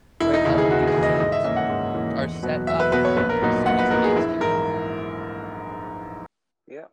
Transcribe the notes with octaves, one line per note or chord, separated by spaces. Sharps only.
E1 E4
D#4
D#2 C#3 E3 E4
G#4
E1 F#4
G#4
D#2 C#3 E3
D#5
G#2 D#5
E5
E3 A#3 C#4 E5
F#5
G#2
E3 A#3 C#4
E2
B2 F#3 B3
E2 E5
B4
B2 F#3 B3 B4
C#5
A#1 B4
A#4
A#2 F#3 B3 D#4
A#1 F#5
B4
A#2 F#3 B3 D#4 A#4
G#4
A#1 E4
G#2 E3 A#4